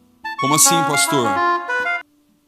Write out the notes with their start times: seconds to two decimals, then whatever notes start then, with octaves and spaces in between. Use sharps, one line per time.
0.25 A5
0.39 C#6
0.65 C#4
0.93 F5
1.07 E4
1.23 C#4
1.36 F4
1.69 B4
1.85 F5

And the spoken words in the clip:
Como assim, pastor?